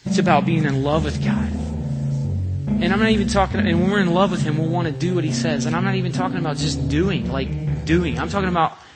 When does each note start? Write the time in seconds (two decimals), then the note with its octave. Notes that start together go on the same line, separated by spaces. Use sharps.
0.06 C3 F#3 G#3
0.28 C3
0.50 C3
0.72 D2
0.93 D#2 G3 A3
1.15 C#3
1.22 G#3 A#3
1.37 D#2
1.51 A3 B3
1.59 D#2
1.79 C#3
2.02 C#3
2.24 F#2
2.45 C#3
2.67 C2 G#3 A#3
2.89 A#2
3.10 C2
3.33 C2
3.53 F#2 G#3 A#3
3.76 D3
3.97 D3
4.19 D3
4.40 C3
4.63 C3
4.84 C3
5.06 C3
5.28 D2 A#3 C4
5.50 C3
5.71 C3
5.94 D2
6.14 D3 B3 C#4
6.36 D3
6.58 D#2 B3 C#4
6.81 D3
7.02 D3 F3 G3
7.23 D2 F3 G3
7.45 D3 D#3
7.67 D2 D3 E3
7.88 D#2 D3 E3
8.11 D#2
8.33 D#2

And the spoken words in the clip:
It's about being in love with God. And I'm not even talking, and when we're in love with Him, we'll want to do what He says. And I'm not even talking about just doing, like doing. I'm talking about